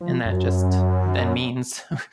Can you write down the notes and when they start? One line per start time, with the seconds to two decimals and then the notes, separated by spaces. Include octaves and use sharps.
0.01 F3
0.25 F#2